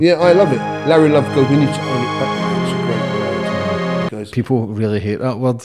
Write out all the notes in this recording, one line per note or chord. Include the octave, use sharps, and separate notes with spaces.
G#2 D#3 G#3 G#5
C6
C#6
C3 F3 G#3 C6
C#5
D#5